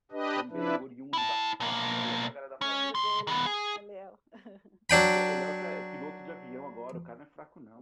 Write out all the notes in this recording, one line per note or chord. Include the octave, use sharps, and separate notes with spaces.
D4 G4 B4 D#5
F3 D4 E4 B4
E4 A5
B2 A#3
C#4
C2 C6
D#3 B3
G#4
F#3 D4 G5 B5